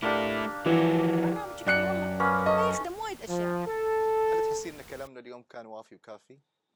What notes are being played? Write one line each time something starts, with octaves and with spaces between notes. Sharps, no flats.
A3 A#3 D4 E4 G4
E3 F3 F#4 E6
F#2 D5 G5 F#6 C#7
A#3 B3 C#4
A3 D#5 D#6
F3
A4